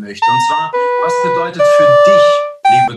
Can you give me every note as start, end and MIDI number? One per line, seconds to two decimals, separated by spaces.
0.22 0.68 82
0.74 1.46 71
1.60 2.56 74
2.65 2.86 79